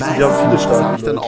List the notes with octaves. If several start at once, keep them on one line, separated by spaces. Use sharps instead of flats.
C3 D#3 G3 D#4
D4
D#4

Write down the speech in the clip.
weiß haben es viele nicht, das habe ich dann Leute.